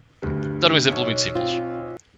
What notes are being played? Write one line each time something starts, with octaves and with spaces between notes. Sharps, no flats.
D2 G2
B1 C#5
C4 F4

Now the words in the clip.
dar um exemplo muito simples.